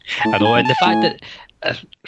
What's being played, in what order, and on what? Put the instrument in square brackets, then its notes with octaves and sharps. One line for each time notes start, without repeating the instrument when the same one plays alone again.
[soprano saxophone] G#5
[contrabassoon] A2 [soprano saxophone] A5
[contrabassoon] G#2
[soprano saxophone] G#5
[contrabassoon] F#2
[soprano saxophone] A5
F#5
[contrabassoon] A2 [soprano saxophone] G#5